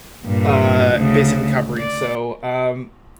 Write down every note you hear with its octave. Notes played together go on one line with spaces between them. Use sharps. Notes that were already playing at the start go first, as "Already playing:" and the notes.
G2 A#2
D2 C#3
D5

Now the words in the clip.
uh, basically covering. So, um,